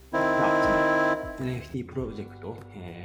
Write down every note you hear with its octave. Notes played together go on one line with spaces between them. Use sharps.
D#3 C4 E4